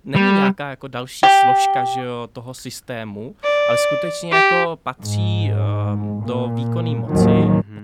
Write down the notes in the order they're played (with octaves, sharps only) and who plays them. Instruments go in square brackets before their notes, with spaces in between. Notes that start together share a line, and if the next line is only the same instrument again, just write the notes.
[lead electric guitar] G3
[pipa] G4
[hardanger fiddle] D5
G4
[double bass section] G#2
A#2
A1 D#2 D#3 F3 F#3